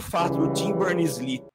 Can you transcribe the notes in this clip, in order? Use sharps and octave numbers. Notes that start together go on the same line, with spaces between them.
C#2 C#3 E3 G3